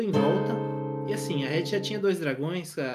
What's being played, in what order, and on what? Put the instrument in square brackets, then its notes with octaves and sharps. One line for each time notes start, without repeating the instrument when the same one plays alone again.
[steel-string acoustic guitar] C#3 G#3 D#4 A4 C5